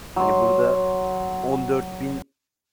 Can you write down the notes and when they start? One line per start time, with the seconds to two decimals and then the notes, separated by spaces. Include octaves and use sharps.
0.16 F#3 C6